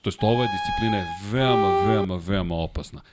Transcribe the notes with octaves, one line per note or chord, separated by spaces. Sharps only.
G#5
G4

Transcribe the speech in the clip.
To jest, ova disciplina je veoma, veoma, veoma opasna.